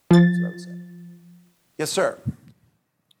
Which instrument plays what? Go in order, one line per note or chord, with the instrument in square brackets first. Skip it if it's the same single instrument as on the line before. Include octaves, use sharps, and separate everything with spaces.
[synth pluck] F3 A6